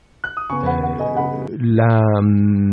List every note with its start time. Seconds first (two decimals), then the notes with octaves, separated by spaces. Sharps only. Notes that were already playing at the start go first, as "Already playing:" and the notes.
0.24 F#6
0.37 D#6
0.50 C#3 B3 G#5 C#6
0.66 F#5 B5
0.83 F#5
1.00 D#5 G#5
1.16 C#3 B3 F#5 B5